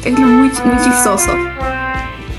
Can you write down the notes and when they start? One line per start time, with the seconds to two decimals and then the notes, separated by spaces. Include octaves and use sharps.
0.12 A4
0.53 B3
1.15 F4
1.58 C4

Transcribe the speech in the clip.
Es lo muy, muy chistoso.